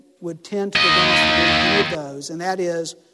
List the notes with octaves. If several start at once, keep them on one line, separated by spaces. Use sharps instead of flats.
D#2 D#5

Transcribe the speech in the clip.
would tend to prevent us from doing any of those, and that is